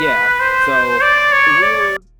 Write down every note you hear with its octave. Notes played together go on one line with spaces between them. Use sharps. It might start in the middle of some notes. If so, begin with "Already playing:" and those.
Already playing: B4
C5
D5
C#5
D5